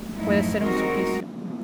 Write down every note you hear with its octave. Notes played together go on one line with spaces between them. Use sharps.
F#2 A2 F3 A3 D#4 E4
G3 G#3 C4 D#4 F#4 A#4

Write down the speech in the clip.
puede ser un suplicio,